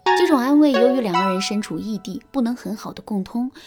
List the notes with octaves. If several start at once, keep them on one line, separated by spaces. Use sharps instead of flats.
F#4 G#5 A#5 A6
F#4 C#5
F#5 B5 E6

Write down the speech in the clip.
这种安慰，由于两个人身处异地，不能很好的共通，